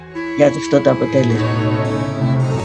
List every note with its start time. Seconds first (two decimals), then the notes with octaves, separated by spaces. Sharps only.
0.16 E4
1.27 D#4 C#5
2.13 A2 C3